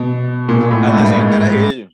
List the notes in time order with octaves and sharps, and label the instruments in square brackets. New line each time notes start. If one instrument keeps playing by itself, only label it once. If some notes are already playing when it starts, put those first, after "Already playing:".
Already playing: [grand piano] B2
A#2
A2
G#2
G2
G#2